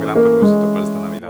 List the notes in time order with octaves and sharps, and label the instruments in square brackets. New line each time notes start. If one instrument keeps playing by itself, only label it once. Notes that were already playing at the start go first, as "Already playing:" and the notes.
Already playing: [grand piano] E3 A3 C#4
[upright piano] A#3
G#3